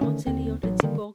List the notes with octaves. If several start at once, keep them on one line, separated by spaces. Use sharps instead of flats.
D3 D#3 A3 C#4
D#2 D3 C4
A1 F#3
D3 D#3 G3 A#3